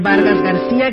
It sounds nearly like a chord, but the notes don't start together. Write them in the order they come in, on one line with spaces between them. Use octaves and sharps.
D4 A4 F#4 G4 C4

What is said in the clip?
Vargas García